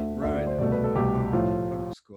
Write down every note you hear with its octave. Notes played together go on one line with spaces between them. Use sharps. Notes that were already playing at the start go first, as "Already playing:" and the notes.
Already playing: D2 D3 A3 E5
D2 D3 A3 E5
D5
C5
C2 B2 A3 D5
B4
A4
C2 B2 A3 G4
A2 F3 A3 F4